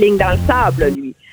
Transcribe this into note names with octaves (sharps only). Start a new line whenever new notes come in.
C#2
F2
D#2
C3
F#3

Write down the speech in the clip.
lignes dans le sable, lui.